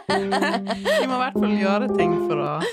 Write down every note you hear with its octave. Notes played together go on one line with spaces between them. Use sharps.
G3
G#3
G4
F4